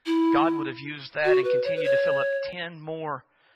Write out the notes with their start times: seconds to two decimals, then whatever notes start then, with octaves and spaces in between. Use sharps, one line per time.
0.06 E4
1.25 F#4
1.44 B4
1.64 C#5
1.76 B4
1.84 C#5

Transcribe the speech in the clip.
God would have used that and continued to fill up ten more